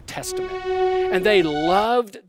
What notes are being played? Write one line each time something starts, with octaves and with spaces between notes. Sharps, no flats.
F#4
F#5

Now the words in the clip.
Testament. And they loved